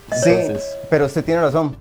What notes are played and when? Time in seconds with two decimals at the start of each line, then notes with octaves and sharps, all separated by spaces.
0.12 D#5
0.22 C#5